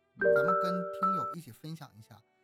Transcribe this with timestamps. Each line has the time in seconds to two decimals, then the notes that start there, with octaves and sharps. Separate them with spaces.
0.21 G4 A#4 D5 G6
0.36 F6
0.48 E6
1.03 E6